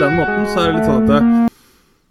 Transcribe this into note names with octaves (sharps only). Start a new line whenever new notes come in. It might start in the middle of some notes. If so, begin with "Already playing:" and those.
Already playing: F#4
G#3
A3
A#3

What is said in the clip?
den måten, så er det litt sånn at det,